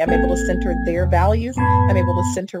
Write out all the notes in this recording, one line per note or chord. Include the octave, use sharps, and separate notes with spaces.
A1 A#3 C4 A4 G5 G#6
E2 C3
F#2 A2 B3 A5 B5 G#6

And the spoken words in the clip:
I'm able to center their values. I'm able to center